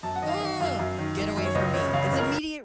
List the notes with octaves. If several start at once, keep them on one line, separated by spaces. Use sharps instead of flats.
F#2 A5
F#5
D#3 D#5
F5
D#3 F5
F#2 F5
F#2
D#3
D#3
F#2
C#5
C#2 D#5
C#3 C#5
C#3 F5
C#2
A#4